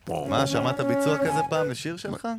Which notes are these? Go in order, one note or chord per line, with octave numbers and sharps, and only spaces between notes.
C#4
C#4
C#4
G#5
B4